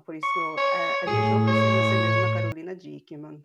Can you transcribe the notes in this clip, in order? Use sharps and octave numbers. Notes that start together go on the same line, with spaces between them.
C#6
C#5
A2 G#4
C#5